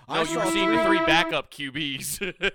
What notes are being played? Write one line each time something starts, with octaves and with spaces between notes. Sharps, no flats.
E4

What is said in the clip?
No, I you were seeing the three- three backup QBs.